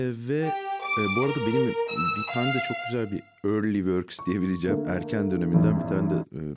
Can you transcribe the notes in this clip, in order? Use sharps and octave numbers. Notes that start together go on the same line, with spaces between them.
G4
D6
A#4
E6
F5
C#6
D3 A3 A#3
A1 E2 G#2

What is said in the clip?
ve e, bu arada benim bir tane de çok güzel bir early works diyebileceğim erken döneminden bir tane de e,